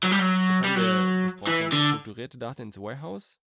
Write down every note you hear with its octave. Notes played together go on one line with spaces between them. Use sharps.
F#3
G3
F#3
G3
F#3
E3
D3